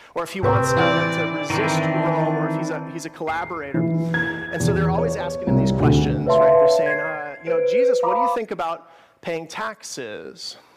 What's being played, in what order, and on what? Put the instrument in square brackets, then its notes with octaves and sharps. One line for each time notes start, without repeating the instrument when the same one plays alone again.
[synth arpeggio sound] A2 B4 C#6 [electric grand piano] C3 [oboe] C4
[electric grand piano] E3 [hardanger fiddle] D5
[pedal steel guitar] D#3 E3 C4 D4
[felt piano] C7
E3
G#6
E2
C#5
C2
D2
[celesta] B4 C#5 E5 F5 A5 C6
G#6 C7
B4 C5 D7
F5 A#5 B5 D6 D#6